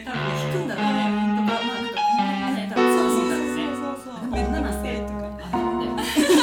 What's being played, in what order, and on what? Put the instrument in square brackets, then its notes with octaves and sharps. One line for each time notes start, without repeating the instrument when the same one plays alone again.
[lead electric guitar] D2
G#3
A#4
G#5
G3
[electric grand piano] B3 F#4 A4
[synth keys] C2 [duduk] G#3 [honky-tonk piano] G#4 F#5 [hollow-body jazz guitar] G5
[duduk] A3 [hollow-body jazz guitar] B3 F4 [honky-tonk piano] F#5 A#5 C6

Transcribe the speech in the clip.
ね多分引くんだろうね。んん。とかまあなんかこんな女やだとかそう思そううんそううそうだろねそうそう。でも女なんてあんなもんだよね。